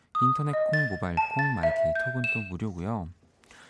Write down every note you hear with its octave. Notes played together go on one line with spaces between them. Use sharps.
D#6
D#5
A6
A5
A6
E5
G6
E7